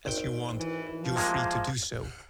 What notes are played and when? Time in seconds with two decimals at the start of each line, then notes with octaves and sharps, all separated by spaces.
0.05 G#1 G5
0.56 E3
1.00 F3
1.16 C3 G#3 A#3